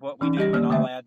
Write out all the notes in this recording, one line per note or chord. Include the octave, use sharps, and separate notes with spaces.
E3 C#4 D#4
G3 G4 D#5 A#6
D#3 A#3 F6
D3 D#3 A3 E5